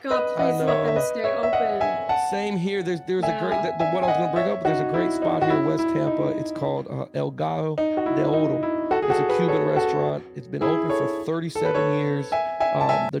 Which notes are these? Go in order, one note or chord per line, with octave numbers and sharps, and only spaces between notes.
B4 D#5
D#5 F#5
C#5 E5
E5
B4 D#5
C#5 E5
E5
D#5 F#5
E5 G#5
F#5 A5
E5 G#5
E5 G#5
E5 G#5
G#5
D#5 F#5
C#5 E5
D#4 F#4
E4
D#4
F#4
E4
E4
D#4
D#4
F#4
E4
D#4
E4
F#4 A4
G#4
F#4 A4
G#4 B4
A4 C#5
F#4 A4
E4 G#4
A4 C#5
A4
B4
A4 C#5
E5 G#5
E5 G#5
A5
E5 G#5